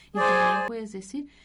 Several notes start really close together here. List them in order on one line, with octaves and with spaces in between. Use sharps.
G#4 D5 C5 G#5